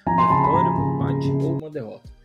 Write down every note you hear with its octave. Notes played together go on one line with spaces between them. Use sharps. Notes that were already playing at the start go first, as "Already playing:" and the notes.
F3 G#5 A#5
C6
C#3 A5 B5
B5
F3 G#5 A#5
C#3
C#3
C#3